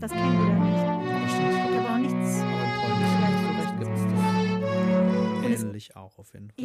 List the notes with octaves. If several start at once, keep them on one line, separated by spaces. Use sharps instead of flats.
A2 F3 F4
D4
B2 F#3 F#4
B2 F#3
G#4
A2 F#3
A2 F#3
A4
A2 F#3 C#5
B4